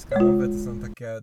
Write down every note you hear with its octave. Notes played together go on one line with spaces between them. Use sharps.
G#3 F4 C#5